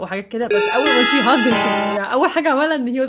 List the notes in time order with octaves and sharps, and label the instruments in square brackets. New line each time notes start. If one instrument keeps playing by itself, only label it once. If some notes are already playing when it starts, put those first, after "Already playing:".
[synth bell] G#4 [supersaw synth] A5 F6
[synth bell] E4 [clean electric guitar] G#4
[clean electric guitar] G3 G#3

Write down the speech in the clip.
وحاجات كده بس أول when she hugged him she يعني أول حاجة عملها إن he